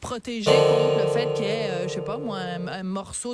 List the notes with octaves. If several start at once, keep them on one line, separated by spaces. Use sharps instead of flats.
D3 D#3 F3